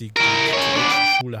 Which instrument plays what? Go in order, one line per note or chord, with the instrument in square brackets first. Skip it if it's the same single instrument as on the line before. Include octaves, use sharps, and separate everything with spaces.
[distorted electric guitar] E4 A#4
G#3 C#5
B3 D4
G5